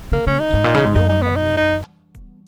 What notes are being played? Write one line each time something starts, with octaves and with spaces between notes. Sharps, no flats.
C#3 A#3
C#3 C#4
D#4
G#2
A#2
C#3
G#2
F#2 D#4
D#4
B3
D#4
D#4